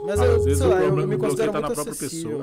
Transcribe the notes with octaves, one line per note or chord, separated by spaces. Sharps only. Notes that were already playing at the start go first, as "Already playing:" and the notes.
Already playing: G#4
F2
F2
F#3 F#4
D3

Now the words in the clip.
Mas ah, eu, às vezes sei lá, problema, eu me considero tá muito acessível.